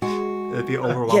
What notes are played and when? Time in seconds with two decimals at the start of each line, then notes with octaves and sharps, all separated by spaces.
0.02 G#3 F#4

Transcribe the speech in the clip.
It'd be overwhelming.